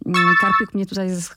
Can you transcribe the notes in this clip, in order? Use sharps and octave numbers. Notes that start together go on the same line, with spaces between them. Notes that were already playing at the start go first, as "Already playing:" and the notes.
C#6 E6 A6